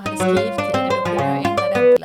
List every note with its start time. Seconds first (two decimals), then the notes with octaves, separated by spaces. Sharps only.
0.06 D#4
0.20 F#3
0.37 F4
0.58 D4
0.74 C4
0.90 C5
1.05 F3
1.18 C#3
1.45 F4
1.57 D5
1.75 B3